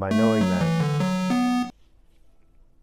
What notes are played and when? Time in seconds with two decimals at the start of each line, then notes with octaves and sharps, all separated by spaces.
0.11 A3
0.41 F#3
0.61 E3
0.80 D3
1.00 F#3
1.30 B3